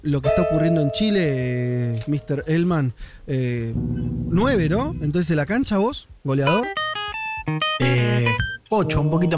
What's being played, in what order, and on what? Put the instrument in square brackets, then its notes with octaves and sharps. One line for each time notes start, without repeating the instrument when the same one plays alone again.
[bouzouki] A4 C#5 D#5 E5
[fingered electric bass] A#1 D#2 B2
[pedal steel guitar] B4
G4
D#5
G#4
A5
D#3
D#5
C#4
G#3
B4
G6
[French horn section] D#3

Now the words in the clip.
lo que está ocurriendo en Chile, eh, Mr. Elman. Eh, nueve, ¿no? Entonces, ¿de la cancha vos, goleador? Eh, 8, un poquito